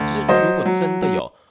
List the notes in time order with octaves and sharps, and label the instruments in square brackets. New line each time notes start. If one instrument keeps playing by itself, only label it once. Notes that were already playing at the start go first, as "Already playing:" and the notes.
Already playing: [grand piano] D2
F#3 C5 D#5
F#3
F#3